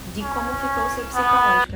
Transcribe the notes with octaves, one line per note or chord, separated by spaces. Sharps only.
C#4
B3